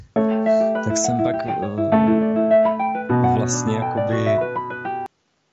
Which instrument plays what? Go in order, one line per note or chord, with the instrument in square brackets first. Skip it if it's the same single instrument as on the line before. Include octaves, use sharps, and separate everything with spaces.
[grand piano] A3 [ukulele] C#5
[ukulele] G4
E5
G4
B4
E4
F#5
E4
G4
G5
C#5
E4
[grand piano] A3 [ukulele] A4
[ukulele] E4
D5
E4
E5
B5
G5
B4
[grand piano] B2 [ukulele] F#4
[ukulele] F#5
C#5
D4
A4
G5
D5
F#4
E5
B4
B5
B4
G4